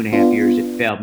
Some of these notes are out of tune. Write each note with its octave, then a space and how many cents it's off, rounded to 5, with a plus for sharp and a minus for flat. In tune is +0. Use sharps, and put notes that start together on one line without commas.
B3 +0 D4 +5 F4 -15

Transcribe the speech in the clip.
and a half years, it failed